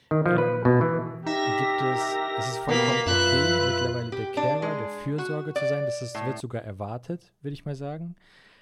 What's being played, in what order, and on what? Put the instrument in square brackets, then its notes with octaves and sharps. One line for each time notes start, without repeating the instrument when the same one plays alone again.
[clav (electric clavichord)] D#3
F3
B4
B2
E3
[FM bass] D#4 [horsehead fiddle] G4 A#4 [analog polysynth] E5 A#6
[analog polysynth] B2 [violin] A#3 B6 [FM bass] B3
[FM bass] F#2 [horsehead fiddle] F4 B4 [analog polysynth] E5 [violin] F#6
[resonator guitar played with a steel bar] G4
D4
G#3
F#4
D5
A2